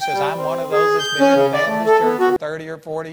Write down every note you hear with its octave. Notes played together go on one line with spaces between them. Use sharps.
G5
G3
C4
G#4
G6
C#4
C#3
D5
A3
A4
B3
F#4